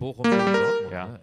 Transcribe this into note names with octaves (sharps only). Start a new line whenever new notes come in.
A#3
G3
G4
G3
A#4